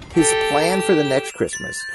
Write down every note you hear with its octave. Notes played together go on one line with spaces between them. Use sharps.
G4 A4
G4